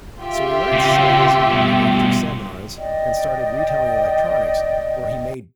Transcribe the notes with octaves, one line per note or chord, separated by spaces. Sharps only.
F4 G4 E5
C#3 C4
G2 B2
D5 D#5 G5